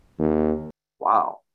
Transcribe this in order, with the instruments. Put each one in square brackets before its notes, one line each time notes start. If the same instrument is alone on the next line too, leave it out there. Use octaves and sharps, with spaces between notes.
[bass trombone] D#2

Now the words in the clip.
Wow,